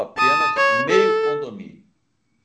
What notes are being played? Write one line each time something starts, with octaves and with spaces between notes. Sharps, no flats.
A5 D#6
C#5
A4